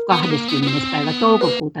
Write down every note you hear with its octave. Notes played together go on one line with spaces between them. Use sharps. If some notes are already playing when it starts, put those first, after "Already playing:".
Already playing: A#4
B3
B3
A#3
B3
B3
C4
B3
A#3 B4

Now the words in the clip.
20. päivä toukokuuta,